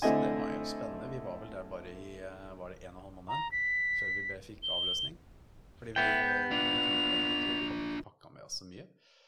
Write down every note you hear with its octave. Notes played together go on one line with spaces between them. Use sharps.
D3 A3 C4 E4 D#5 G#5
A#5
B6
G7
B3 E5 G5
G6
D4 F4 F7